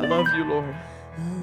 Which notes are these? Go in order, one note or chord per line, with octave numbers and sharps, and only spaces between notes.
D5
C6
B5
G6
A5